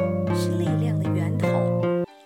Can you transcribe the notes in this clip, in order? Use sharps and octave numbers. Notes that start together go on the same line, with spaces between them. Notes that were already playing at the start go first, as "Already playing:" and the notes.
Already playing: G2 F3 C#5
G#2 F3
G#2 D#3
G#2 D#3
A#2 F3 C5
F3